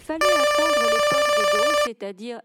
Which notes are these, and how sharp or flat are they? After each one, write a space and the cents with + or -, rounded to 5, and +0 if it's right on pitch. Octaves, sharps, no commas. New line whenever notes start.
D5 +10